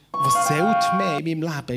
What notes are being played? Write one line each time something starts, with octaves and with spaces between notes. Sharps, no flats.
C#6
C#6
F5
G5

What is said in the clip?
was zählt mehr in meinem Leben?